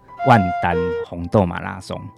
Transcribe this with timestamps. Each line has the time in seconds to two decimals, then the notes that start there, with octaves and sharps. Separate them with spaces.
0.19 F5
0.71 A#4